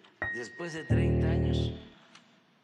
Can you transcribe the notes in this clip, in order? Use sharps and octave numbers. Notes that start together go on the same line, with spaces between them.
A#6
D#1